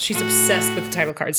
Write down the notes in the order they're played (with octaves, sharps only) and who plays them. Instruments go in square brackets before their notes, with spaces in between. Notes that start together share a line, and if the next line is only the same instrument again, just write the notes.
[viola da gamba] A2 F#4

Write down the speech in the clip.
She's obsessed with the title cards.